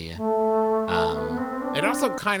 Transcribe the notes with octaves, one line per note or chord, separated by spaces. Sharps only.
A3
C4
B3
B3
C4
C4
D4
C4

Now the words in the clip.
you. Um, it also kind